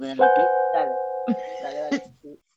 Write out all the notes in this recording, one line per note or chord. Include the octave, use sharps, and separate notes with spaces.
B4 C5 F#5 G#5 G6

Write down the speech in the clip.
que darle al play. Dale, dale, dale. Sí,